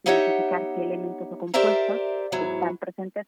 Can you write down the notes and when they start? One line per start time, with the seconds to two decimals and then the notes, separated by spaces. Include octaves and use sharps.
0.06 B3 D#4 G4 C#5 E5 F#5
1.54 G4 A#4 C5 D5 E5 A#5
2.32 E2 G#2 F#3 E4